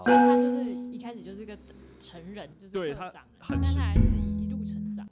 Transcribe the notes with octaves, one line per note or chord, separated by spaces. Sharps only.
B3 B4 G#5 A#5
E2 C#4
E3 G#3